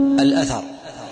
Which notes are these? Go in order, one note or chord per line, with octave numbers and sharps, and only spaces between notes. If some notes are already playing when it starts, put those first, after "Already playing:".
Already playing: C#4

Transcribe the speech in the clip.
الأثر